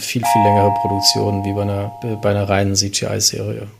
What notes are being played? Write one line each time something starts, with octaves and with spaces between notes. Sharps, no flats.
F5 G#5 A#5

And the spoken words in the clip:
viel, viel längere Produktion wie bei einer, äh, bei einer reinen CGI-Serie.